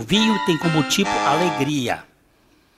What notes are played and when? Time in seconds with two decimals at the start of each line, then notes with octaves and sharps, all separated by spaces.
0.15 D4 B5 F6 A#6
0.63 C4 F6
1.05 G#2 A5 D6 G#6